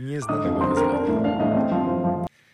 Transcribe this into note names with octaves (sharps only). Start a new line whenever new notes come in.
D6
D3 D#5 D#6
F2
D3 C5 C6
C4 A#4 A#5
D4
A2
D4 F5
A2 D#5
C4
F3
F3
F3